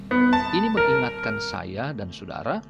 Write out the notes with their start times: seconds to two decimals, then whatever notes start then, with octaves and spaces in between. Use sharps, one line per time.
0.11 B3
0.33 A5
0.77 A#4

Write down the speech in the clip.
Ini mengingatkan saya dan saudara